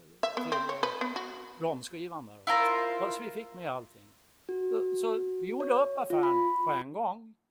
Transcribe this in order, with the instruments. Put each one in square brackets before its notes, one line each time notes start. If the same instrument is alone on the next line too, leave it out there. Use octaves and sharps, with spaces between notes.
[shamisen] E5
B3
C4
C#5
B4
B3
F#4
[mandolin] E4 F4 A#4 C5
[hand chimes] F#4
C#5
F4
B5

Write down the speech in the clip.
till eh, bromsskivan där. då. Ja, så vi fick med allting. Så vi gjorde upp affären på en gång.